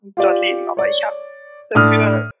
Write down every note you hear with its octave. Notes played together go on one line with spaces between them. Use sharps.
F4 G4 D5
C#5 D5
A2 D4 D#6 F6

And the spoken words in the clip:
und dort leben. Aber ich habe dafür